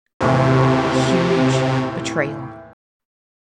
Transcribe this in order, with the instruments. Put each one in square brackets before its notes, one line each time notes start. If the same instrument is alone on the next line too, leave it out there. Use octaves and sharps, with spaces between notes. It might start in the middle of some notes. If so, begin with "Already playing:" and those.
[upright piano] D#2 A2 E3 [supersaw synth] C3